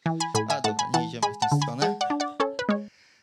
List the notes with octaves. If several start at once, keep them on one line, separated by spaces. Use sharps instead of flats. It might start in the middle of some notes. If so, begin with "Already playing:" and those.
E3
G#5 B5
A2 G#5 B5
E5 G#5
A2 F#5 A5
G#5 B5
E3 F#5 A5
G#3 G#5 B5
F#5 A5
D3
G#5 B5
G#3 F#5 A5
D5 F#5
D4
D5 F#5
C#4 A4 C#5
B4
G#3 C#5